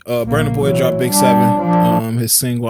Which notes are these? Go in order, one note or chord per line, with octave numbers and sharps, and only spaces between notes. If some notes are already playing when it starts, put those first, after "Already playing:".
A#1 A#3
E3 F#3
G3 D4
F3 D4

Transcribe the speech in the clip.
Uh Burna Boy dropped Big Seven, um, his single.